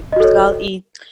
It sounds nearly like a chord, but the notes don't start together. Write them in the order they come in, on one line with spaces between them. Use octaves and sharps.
D#5 F#4 A4 C#5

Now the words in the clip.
vir para Portugal e